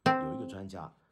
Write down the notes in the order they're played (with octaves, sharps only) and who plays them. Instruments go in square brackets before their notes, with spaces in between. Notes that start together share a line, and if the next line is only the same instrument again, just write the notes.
[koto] C4